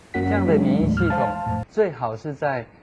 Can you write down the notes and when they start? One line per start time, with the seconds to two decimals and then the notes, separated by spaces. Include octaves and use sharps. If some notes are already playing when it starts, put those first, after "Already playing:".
0.14 F#2 A#3 C#4 F#4 F#5 B6
0.46 E3 F#3 G#3 D4
0.80 D#2 A2
0.97 F6
1.10 C5 F5 A5
1.47 F2 A2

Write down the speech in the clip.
这样的免疫系统最好是在